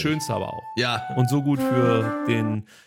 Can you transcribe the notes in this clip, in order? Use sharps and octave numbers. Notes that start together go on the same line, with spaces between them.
A5
F#5
C4
D4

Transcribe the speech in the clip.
schönste aber auch. Ja. Und so gut für den